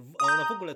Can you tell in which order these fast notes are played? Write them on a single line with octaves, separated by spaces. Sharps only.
D#6 A#5 G6